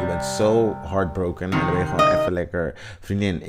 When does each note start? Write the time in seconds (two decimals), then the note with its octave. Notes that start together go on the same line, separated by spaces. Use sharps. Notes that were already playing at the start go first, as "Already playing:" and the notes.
Already playing: C3 G3
1.52 C3 D#3
1.99 D#5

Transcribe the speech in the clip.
Je bent zo heartbroken en dan ben je gewoon even lekker vriendin.